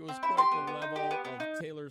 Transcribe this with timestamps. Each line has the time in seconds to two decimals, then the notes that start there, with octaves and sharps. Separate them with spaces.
0.08 C4
0.23 E4
0.37 G4 C6
0.52 B3
0.67 B3
0.82 D#4
0.96 G4
1.11 B3
1.25 B3
1.40 D#4